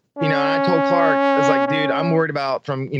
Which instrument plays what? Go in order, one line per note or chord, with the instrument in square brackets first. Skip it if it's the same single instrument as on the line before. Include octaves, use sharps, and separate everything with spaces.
[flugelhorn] C#4
C#4